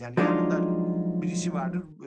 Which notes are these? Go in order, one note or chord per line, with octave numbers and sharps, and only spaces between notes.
F3 F#3 G#3 D4 D#4 F4